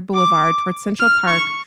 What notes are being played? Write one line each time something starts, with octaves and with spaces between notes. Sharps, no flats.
D6
F6
C#6